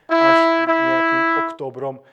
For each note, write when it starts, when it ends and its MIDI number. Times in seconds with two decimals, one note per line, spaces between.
0.11 0.66 64
0.67 1.53 64